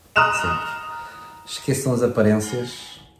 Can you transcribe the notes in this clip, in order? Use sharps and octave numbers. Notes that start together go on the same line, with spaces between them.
A#5 D#6 F6 F#6 E7 F7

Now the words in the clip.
Sempre. Esqueçam as aparências,